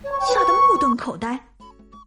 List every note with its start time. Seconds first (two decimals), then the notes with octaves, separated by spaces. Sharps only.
0.04 C#5
0.12 C#6
0.20 G5
0.28 B4
0.36 C#6